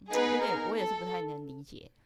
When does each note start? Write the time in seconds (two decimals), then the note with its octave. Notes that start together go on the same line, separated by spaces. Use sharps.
0.11 B3 D#4 G#4 B4
0.44 A#4
0.76 A4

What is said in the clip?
有点，我也是不太能理解。